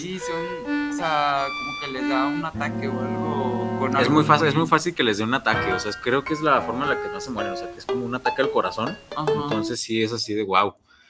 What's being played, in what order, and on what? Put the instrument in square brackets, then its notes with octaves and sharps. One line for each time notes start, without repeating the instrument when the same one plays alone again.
[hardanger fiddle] B4
D4
G5
D6
D4
[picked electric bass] A2 [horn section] F#3 A#3 C4
[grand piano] D1 A1 E6 G6 A#6
F6
C6 C#7
E2
G#4 F6
F4 C#5
[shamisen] G4
A5
A4
A5
C#5
D5
A4
E4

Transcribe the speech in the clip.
Sí, son o sea, como que les da un ataque o algo con es muy fácil, es muy fácil que les dé un ataque, o sea, creo que es la forma en la que más se mueren, o sea, que es como un ataque al corazón. Entonces sí es así de wow.